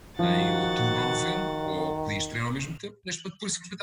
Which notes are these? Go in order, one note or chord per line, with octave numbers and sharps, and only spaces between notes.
D#3 F3 F#4 F#5 A6